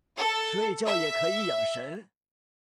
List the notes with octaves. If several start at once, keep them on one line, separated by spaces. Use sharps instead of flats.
A4
E5